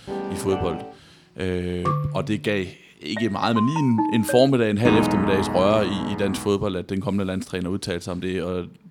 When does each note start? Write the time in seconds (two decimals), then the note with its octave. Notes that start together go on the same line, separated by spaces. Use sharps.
0.08 A1 G3 G#3 B3 G4
0.48 A4 D5 F#5
1.85 D3 C#6 D6
3.17 E5
3.42 E5
3.56 C6
3.76 A#5
3.98 D#4
4.29 C#5
4.85 B1 E2 G#3 D#4